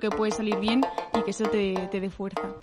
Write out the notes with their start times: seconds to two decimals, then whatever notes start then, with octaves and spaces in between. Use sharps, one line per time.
0.11 D3
0.31 D#3
0.52 D#3
0.68 D#3
0.83 F3
0.98 F3
1.14 D#3
1.45 D#3
1.76 G3
2.37 D#3